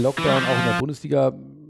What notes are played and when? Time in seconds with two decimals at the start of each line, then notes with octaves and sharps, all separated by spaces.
0.18 E3
0.27 G3
0.33 E3
0.36 F3